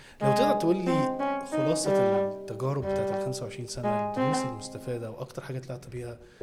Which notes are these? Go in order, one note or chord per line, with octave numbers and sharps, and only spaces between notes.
G#3
C4
C#4
D#4
G3
G3
G#3
C4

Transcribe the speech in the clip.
لو تقدر تقول لي خلاصة التجارب بتاعت ال 25 سنة الدروس المستفادة وأكتر حاجة طلعت بيها